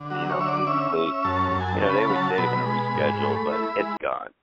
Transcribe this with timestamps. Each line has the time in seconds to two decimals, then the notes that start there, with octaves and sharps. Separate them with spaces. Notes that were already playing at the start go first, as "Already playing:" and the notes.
Already playing: D3
0.10 F#3 F#4
0.30 C#5
0.39 D3 E5
0.48 D5
0.67 C#4 E5
0.95 C#4
1.24 F#2 A5
1.52 F#2 A5
1.60 G#5
1.68 A5
1.81 C#3 A5
1.90 B5
1.98 A5
2.07 F#3 B5
2.16 A5
2.38 B2 B5
2.66 G#3
2.95 G#2
3.23 A3
3.51 E4
3.80 G#3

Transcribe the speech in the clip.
You know, basically, you know they always say they're going to reschedule, but it's gone.